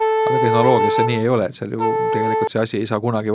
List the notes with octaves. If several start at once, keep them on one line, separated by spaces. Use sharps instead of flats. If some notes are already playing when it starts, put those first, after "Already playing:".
Already playing: A4
A4